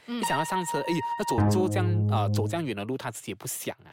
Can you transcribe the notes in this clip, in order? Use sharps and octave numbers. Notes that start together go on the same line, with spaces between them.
A#5
G#2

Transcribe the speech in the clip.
嗯一想到上车，哎，要走坐这样呃走这样远的路，他自己也不想啊。